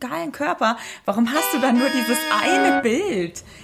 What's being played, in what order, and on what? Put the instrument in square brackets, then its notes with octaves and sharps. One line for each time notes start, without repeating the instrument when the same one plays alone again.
[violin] G4 B4
D#4 G#6
[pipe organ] C#4 F#5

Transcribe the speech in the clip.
geilen Körper. Warum hast du dann nur dieses eine Bild?